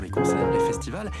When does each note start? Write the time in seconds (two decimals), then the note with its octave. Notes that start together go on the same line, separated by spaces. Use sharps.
0.16 F#1 F2 C#3 F#3 G#4
0.29 G#4
0.41 A#4
0.54 A#4